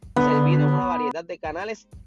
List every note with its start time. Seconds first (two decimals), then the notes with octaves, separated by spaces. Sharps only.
0.16 D3 B3